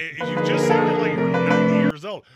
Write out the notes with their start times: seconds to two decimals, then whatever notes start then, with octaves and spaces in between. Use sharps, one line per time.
0.20 D3 F3 A#3 D#4 G#4 B4
0.37 B4
0.53 A#4
0.63 A#4
0.69 A4
1.18 C3 F3 A3 D4 A#4
1.34 B4
1.50 B4